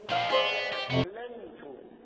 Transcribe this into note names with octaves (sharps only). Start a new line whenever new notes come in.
F3 B3 D4 F5
B3 G#4 C5 D5
G4
F2 C3 B3 F#4